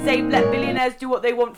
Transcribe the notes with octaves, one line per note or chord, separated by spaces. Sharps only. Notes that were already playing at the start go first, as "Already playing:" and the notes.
Already playing: A#2 G#3 C4 D#4
A#2 G#3 A#4 C#5
F4